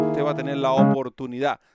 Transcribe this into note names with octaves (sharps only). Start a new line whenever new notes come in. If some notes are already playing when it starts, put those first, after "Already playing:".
Already playing: D#3 A#3 E4 G#4
C#3 G#3 C#4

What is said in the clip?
Usted va a tener la oportunidad